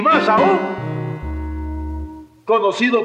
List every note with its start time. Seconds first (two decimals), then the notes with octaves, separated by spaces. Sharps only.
0.11 G3 D4 F4
0.37 F#3 G#3 C#4
0.78 B2 D#3
1.22 D2 D#4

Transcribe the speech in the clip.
más aún conocido